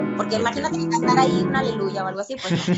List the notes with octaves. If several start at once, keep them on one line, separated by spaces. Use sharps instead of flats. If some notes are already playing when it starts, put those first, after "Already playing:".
Already playing: B2 D#3 G#3 B3 D4 F4
E3
D3 F3 G#3 B3
F#3
A3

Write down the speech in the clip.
Porque imagínate que cantar ahí una aleluya o algo así, pues.